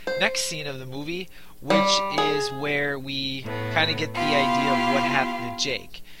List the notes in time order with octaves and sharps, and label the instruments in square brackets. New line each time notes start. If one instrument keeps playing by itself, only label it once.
[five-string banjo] C5
G3
G#4
[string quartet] A2 A3 B3
B3 E4 F4 G4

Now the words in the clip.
next scene of the movie, which is where we kind of get the idea of what happened to Jake.